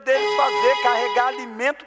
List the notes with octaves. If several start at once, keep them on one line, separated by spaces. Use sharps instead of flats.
G#4 B5